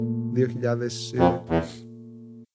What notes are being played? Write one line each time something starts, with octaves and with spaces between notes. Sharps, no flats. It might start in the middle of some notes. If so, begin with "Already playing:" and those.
Already playing: A#2 A3
F2
E2